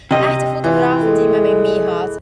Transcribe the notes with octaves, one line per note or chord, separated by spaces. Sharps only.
C3 D#5
E3 F4
G#3 A3